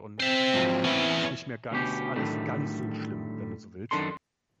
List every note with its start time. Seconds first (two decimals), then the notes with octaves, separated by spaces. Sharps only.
0.20 C4 C5 E5
0.54 G#2 F3 F#3
0.84 E3 B3 C#4 E4
1.71 D2 B2 C#4 G4
2.16 A2 D3 D#3 F#3 G3 A3
3.91 F#2 D#3 D4 A4 C6